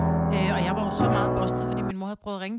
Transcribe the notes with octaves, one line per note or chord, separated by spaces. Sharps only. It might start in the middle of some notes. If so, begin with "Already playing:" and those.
Already playing: E1 E2 C3 E3
B1 B2 B3